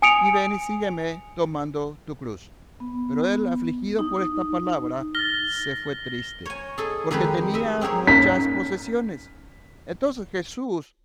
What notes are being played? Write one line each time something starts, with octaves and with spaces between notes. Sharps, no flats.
G#5 D#6 C#7 D7 F7
B3
D#4
F6 A6 A#6 G7
C#5 G#5
G#4 A4 D#5
F2 D#3 G#3 G4 B4
D#5 E5
C4 G4 G#4 A#4 C#5
A#3 C#4 D#4 B6